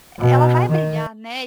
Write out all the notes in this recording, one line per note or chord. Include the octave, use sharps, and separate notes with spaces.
B2
D#3